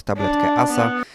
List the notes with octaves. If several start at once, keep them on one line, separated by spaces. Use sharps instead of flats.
D4
B3